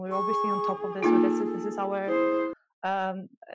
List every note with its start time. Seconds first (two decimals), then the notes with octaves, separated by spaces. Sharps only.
0.11 G#4 C#6
1.03 A#3 D#4 F4 A4
1.46 A4
2.06 E4 G#4 C5